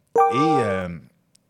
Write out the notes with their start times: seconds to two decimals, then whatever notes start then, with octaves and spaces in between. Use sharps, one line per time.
0.16 A#4 G5 D6